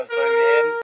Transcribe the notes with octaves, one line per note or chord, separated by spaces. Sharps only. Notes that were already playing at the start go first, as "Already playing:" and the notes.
A#4